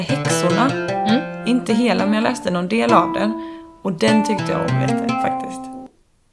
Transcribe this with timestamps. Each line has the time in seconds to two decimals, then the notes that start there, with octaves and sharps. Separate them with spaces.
0.09 D3
0.25 D3
0.30 E3
0.50 E3
0.69 F3
0.88 G3
1.08 F3
1.69 A#3
1.99 D4
2.89 E4
4.08 D4
4.39 E3
4.68 C3
4.88 A#3
5.09 C4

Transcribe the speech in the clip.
Häxorna. Mm. Inte hela men jag läste någon del av den. Och den tyckte jag om lite faktiskt.